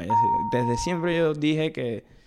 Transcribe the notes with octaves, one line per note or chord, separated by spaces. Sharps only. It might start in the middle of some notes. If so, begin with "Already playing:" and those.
A#5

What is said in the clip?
Desde siempre yo dije que